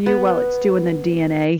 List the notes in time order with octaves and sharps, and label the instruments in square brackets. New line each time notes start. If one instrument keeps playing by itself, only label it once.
[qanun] B3